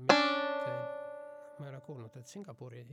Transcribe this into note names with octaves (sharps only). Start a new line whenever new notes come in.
C#4 D4